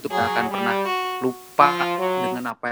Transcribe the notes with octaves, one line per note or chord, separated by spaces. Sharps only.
F#3 G#4
G3
F#4
F3 F4
F#3